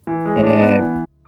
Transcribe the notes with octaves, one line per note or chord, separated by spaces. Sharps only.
E3
G#3
D4
B3
E3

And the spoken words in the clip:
é,